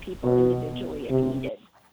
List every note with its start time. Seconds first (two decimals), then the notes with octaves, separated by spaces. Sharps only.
0.24 B2
1.10 C3